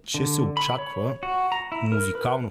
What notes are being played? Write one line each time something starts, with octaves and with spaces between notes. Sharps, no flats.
D3
B5
C#5
F#4
A#5
E4
A#4
B4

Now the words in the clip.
че се очаква музикално